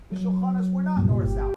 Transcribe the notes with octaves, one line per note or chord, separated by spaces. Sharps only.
F#3
C2 G2 A#2
G1 G4